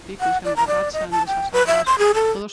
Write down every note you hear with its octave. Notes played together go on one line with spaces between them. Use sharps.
F#5
D5
A#5
D5
D#5
A5
G5
B4
E5
C6
G#4
A4